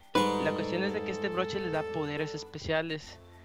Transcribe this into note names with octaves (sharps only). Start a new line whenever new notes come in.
G#2 G3 G#3 D#4 A4 B4 C#6